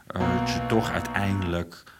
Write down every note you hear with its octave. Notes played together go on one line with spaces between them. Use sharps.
B1 B2 A#3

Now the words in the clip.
Uh, ze toch uiteindelijk